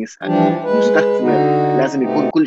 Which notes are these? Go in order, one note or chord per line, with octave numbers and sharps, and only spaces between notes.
E3 F3 G3 D4 G4
G#3 B4
D3 D#4 F#4
B2 A3 B3 C4 D#4 G4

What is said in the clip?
يسأل. المستثمر لازم يكون كل